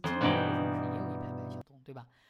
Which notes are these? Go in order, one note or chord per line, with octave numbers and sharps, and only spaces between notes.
F2 C5
G2 B2 E3 D#4 D5 G5